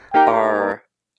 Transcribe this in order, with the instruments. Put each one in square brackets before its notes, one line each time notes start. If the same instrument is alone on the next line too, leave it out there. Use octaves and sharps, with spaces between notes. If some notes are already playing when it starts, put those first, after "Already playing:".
[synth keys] A#3 D#4 G4 A#4 [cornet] G5